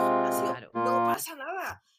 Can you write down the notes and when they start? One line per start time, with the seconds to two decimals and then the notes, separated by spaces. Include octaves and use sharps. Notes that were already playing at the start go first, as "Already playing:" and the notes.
Already playing: C3 G#3 C4 F4
0.75 A#2 A#3 F4